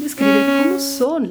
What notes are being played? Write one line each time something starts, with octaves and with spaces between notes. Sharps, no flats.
C#4